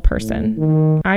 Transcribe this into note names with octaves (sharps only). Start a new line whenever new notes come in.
A2
D#3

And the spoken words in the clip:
person. I